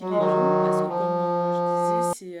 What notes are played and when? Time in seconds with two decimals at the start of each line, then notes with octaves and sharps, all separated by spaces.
0.01 F#3
0.10 G#3
0.19 D#3 F#3
0.88 F3